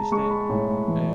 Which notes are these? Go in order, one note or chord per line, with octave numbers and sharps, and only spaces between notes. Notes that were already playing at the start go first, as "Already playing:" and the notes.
Already playing: G#3 A5 A#5
G#3 C#6
B5
A2
E3